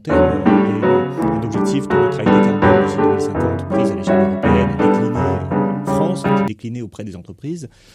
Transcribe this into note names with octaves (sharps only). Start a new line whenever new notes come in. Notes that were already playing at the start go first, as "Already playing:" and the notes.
E2 D3 F#3 C#4
A2 G3 D4 G4
C#3 F#3 B3 F#4
D2 C#3 E3
A2 G3 D4 G4
C#3 F#3 A3 C#4 F#4
D3 G3 B3 D4 A4
G2 D3 F#3 C#4 G4
D3 A3 D4 G4
F#2 C#3 E3 B3
G3 C#4 E4 G4
G3 C#4 F#4 C#5 E5
E2 C#3 G3
G3 B3 D4 A4
F#2 C#3 F#3
C#3 G3 B3 D4
C#3 G3 C#4 G4
C#3 G3